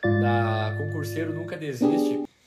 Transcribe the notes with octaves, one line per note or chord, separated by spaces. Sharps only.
G#2 F4 D5 A6
B3 D4 G4 G#4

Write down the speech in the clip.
da Concurseiro Nunca Desiste,